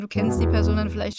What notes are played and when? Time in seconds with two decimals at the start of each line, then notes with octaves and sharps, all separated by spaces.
0.15 G2
0.25 B2
0.36 E2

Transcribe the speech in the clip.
du kennst die Person dann vielleicht